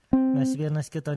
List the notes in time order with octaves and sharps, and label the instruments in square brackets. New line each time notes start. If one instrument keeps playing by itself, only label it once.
[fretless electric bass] C4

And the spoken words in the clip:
mes vienas kito